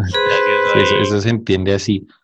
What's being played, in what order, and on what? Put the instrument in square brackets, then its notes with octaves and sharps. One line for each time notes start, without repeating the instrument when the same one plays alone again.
[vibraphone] G#4 [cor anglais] B4 [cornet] C5